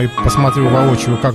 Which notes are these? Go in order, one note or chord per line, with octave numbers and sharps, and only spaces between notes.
G#2 C#6
D#6
C#6
D#6
E3 A#3 C#4
E6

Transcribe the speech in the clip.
и посмотрю воочию, как